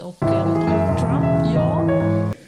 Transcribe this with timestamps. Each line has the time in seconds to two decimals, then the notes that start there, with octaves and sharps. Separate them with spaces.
0.22 G#1 E4
0.45 E3
0.55 G#4
0.67 F#2 E5
0.89 E1
1.11 C#3
1.23 E5
1.33 E2
1.55 G#1 D#5
1.78 E3
1.88 C#5
2.00 G#2